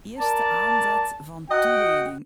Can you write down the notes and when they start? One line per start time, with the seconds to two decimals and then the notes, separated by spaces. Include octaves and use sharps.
0.19 A#4 D5 A5
1.50 F#4 D#5 F#5 G5